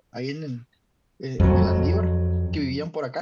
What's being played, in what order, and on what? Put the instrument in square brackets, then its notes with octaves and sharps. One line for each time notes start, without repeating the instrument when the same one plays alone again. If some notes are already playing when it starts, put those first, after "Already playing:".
[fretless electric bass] F2 F#3